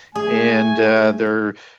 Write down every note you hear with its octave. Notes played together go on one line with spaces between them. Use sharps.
A3 G#4 G#5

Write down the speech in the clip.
And uh, they're